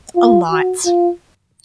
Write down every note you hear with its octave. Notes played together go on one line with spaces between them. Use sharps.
F4
F#4
F4